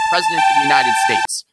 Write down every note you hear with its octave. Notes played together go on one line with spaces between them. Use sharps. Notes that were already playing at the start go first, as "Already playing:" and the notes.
Already playing: A5
G5